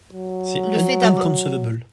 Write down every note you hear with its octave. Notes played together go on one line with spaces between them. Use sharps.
F#3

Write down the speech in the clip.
C'est Le un- fait inconcevable.